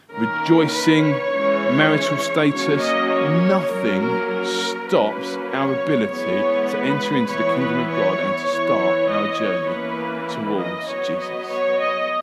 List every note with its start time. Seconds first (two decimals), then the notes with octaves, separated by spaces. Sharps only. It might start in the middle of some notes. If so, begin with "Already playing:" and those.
0.11 D#3 A#3 C#4 A#4
0.71 B4
1.01 C#5
1.31 E3 G#3 C#4
2.51 F#3 A#3 C#4 C#5
2.81 D#5
3.10 C#5
3.70 F#3 A#3 C#4 A#4
4.00 A#4
4.30 A#4
4.90 F#3 A#3 C#4 B4
5.50 C#5
6.09 E3 G#3 B3 C#5
6.69 B4
7.29 E3 B3 C#5
7.59 B4
7.90 C#5
8.49 E3 B3 C#5
9.09 D#5
9.39 C#5
9.68 E3 A#3 C#4 B4
10.29 B4
10.59 D#5
10.88 F#3 B3 C#5
11.18 D#5
11.48 C#5
11.78 D#5